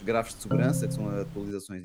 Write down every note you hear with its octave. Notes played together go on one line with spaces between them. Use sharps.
C3 E3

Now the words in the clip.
graves de segurança, que são atualizações